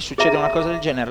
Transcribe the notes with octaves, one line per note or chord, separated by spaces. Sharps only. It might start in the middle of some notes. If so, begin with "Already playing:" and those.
G#4 B4 E5 A#5